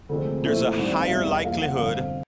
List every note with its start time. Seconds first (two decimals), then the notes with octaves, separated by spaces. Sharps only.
0.09 D2 C3 F3 G#3 C4
0.43 A#2 F3 A3 C4 E4
0.76 C2 C3 D#3 G3
1.01 F5
1.10 E2 B2 G3 E5
1.44 A#2 F3 A#3 F5
1.62 F#5
1.78 G1 F2 C3 F5